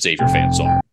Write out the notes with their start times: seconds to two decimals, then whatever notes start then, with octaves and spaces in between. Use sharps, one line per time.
0.19 F1 F2 C3 G3 G5
0.65 G5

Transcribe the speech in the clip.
Xavier fans are.